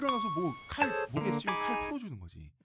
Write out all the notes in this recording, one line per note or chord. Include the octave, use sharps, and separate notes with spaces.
C#6
G#4 A4 C5 C#5 A5
D3 A#3
D#4 G#4 G#5 B5 D6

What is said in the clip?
그러고 나서 뭐 칼 목에 씌운 칼 풀어주는 거지.